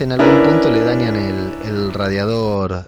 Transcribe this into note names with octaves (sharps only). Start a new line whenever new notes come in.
C#4 D4 E4 A#4 B4